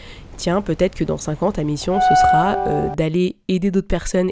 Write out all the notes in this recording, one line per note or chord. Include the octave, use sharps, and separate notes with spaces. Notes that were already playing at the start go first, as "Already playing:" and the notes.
F#5
G3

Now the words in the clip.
Tiens, peut-être que dans 5 ans, ta mission, ce sera euh, d'aller aider d'autres personnes